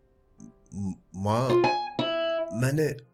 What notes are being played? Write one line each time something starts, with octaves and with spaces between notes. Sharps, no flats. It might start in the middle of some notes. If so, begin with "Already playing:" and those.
F4
G#5
E4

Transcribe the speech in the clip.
माँ, मैंने